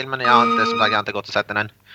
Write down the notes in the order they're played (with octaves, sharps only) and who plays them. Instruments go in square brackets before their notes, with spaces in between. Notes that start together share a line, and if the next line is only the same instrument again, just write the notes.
[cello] A#3 A#4 [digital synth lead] D#6